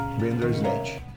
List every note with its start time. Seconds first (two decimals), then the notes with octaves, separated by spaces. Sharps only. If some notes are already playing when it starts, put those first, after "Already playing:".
Already playing: C#3 F5 A#5 F6
0.19 G3
0.31 F3
0.42 D#3
0.53 C#3
0.64 C3 A#4 C#5 F5 A#5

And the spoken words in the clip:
Bandersnatch.